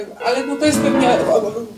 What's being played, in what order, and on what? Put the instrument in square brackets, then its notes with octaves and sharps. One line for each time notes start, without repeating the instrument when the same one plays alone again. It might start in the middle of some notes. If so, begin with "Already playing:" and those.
[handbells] A#4 B4
[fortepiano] A2 D3 [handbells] C#5
[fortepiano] E2 A#2 [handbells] C4 D#4 C#5